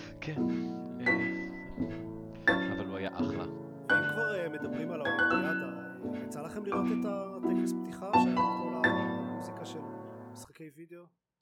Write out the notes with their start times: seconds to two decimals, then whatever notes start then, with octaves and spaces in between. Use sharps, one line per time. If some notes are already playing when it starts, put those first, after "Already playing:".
Already playing: A2 E3 D4
0.36 B2 F#3 A3 E4
1.06 F#3 C#4 E4 B6
1.77 A2 E3 A3
2.48 F#3 C#4 E4 A6
3.19 C#3 E3 A3 C#4 E4
3.89 D3 A3 D4 F#6
4.60 B2 A3 D4
5.05 G#6
5.19 F#6
5.30 F#3 C#4 E4 E6
6.01 B2 A3 D4
6.72 B2 F#3 B3 E4 D6
7.43 F#3 B3 E4
8.13 B2 F#3 B3 D4 A5
8.37 B5
8.84 A2 F#3 B3 A6